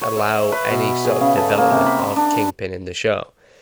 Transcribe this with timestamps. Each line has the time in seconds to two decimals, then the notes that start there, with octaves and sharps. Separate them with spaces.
0.01 C#5
0.17 E5
0.52 B4
0.70 B2
1.05 G#4
1.21 C#3
1.37 A4
1.58 A#3
1.70 C3
1.86 B5
2.16 D4